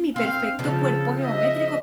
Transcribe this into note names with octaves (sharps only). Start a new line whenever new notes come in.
C4 F5
C#3 F3 A4
D#5 E5